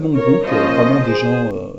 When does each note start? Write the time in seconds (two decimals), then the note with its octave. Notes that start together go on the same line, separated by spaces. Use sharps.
0.15 A#4 C#5
0.45 F3 A#3 C#4 C5 D#5
1.05 G#4 C5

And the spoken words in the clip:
bon groupe, euh, vraiment des gens